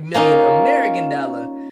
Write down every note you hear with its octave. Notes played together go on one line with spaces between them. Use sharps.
A#3 C#4 D#4 F4